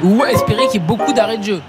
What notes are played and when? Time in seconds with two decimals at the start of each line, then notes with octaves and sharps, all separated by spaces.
0.19 C#4 F4 A#4 D5
0.34 C5
0.38 C#5
0.58 C5
0.98 D4 G4 A#4 D#5
1.18 E5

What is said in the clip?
Ou espérer qu'il y ait beaucoup d'arrêts de jeu.